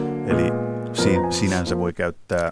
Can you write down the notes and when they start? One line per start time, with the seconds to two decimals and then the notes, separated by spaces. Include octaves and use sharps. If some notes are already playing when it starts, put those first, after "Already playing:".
Already playing: D3 F#3 A#3
0.30 A#2 G#3 B3
0.98 F2 F3 B3 A#4
1.07 B4
1.15 A#5
1.24 G#5
1.67 F3 A#3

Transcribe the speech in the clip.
Eli siin, sinänsä voi käyttää.